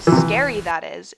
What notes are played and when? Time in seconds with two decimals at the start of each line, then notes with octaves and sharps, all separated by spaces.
0.07 E3
0.12 C3
0.17 E3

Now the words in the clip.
scary that is.